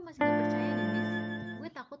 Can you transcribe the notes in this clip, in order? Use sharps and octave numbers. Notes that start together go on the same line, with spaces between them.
A2 F3 D4 A6